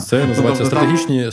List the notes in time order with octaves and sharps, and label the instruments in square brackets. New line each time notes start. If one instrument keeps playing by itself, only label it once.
[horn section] F#4 B4 C5
[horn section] E3 C4 [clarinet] E4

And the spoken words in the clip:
Це ну, називається тобто, стратегічні там...